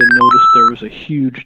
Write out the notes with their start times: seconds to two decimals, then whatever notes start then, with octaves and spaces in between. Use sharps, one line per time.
0.01 G#6
0.11 G6
0.21 C6
0.31 E6